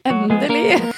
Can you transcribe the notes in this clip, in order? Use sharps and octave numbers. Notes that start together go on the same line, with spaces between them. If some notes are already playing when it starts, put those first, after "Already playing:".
F#3 F#4
F3 G#3 B3 G#4
A#3 A#4
F3 G#3 B3